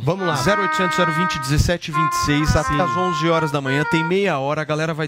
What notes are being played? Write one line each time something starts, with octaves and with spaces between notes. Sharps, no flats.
D4
E4
D#4
F4
F4
B3
C4
B3
C4
F4
A#4
B4
A#4